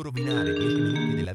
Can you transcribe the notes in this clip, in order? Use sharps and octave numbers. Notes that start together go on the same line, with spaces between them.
D4 A#4
G#4
D#3
G#4
D4 G4
D#3 G4
G4
A#3 G#4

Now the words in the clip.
rovinare 10 minuti della